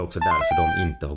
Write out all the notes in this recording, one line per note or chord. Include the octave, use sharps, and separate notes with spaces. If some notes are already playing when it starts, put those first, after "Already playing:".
A5
C6
E5
G5